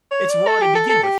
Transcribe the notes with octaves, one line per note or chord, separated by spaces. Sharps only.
C#5
D5
A4
G4
A4
A4
G4